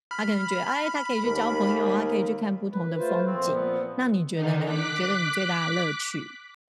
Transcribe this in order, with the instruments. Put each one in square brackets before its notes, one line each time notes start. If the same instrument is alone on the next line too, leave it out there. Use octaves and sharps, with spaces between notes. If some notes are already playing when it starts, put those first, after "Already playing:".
[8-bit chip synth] B5 [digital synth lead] F6
[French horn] D#2 [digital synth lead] A#4
[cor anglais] B4
[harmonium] A3 F4 C5
[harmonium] A#2 F3 [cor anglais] C4
[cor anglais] B3
[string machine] D3 D#3 D#4
D6 F#6 B6